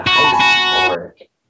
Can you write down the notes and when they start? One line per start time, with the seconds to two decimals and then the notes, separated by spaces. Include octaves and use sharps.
0.07 F#4 C#6
0.16 B5
0.24 A5
0.33 G#5 B5
0.40 F#4
0.73 G#5 B5